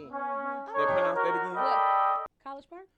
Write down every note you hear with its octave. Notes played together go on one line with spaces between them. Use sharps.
C#4
D4 D#4 C#5
F#4 A#4
A4 D5 D#5 G5 B5